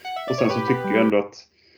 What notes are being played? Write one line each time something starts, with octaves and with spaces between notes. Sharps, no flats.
F#5
E5
D5
C#5
A2 G4 B4
B3
G3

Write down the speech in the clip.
Och sen så tycker jag ändå att